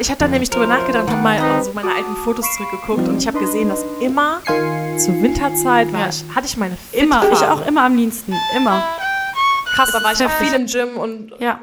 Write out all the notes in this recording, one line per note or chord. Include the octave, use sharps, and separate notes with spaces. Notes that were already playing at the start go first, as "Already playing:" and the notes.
F2 D3
F#2 F3 A#4 C5
D#3 G3 B3 D4 F#5
C4 D#4 B4 D#5
F#4 A5 D6 D#6
F5 B5 C#6 C7 D7 E7
F3 G3 D#4 F4
D4 D#4 B4 D#5 C6
D#3 F4 G#5 C7 C#7
G#3 G4
A5
E4
G5
C#6
F#6
D#4